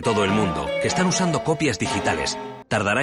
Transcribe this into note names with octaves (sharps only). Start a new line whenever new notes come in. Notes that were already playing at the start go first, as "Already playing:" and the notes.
A3 A#4
E3 D4
C#5
F3 A#3
A3
B2 G#3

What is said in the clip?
todo el mundo que están usando copias digitales tardará